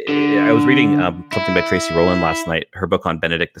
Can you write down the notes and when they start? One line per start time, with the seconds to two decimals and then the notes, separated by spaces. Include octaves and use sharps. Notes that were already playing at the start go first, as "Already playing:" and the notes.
0.09 D3
1.33 E4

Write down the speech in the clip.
I was reading um, something by Tracy Rowland last night, her book on Benedict the